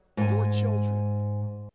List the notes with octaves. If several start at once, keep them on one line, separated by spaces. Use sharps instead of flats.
G#2 G#5